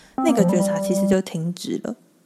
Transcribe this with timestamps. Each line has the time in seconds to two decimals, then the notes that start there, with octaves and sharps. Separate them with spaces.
0.18 C4
0.29 A#3
0.39 F3
0.49 G3
0.60 G3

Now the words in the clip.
那个觉察其实就停止了。